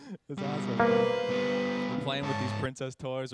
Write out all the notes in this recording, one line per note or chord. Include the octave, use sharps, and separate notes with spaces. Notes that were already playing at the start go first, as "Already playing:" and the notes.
B2 G3
A#3 B4 C5
G3 B3
G#2 C#5 A5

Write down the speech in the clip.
It was awesome. We're playing with these princess toys.